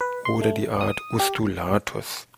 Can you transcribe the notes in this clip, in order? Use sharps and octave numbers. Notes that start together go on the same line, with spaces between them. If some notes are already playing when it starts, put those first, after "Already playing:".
B4
C6
A3
D#6
G4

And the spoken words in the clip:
oder die Art Ustulatus.